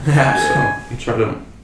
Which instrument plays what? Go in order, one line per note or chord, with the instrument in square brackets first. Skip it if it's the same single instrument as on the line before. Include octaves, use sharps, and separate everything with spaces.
[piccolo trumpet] G#5